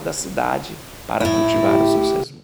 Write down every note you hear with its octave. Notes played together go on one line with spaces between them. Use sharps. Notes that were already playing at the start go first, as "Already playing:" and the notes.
A2 E4
G4